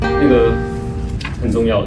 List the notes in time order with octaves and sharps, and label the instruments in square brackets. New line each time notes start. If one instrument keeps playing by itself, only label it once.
[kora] A#3 G4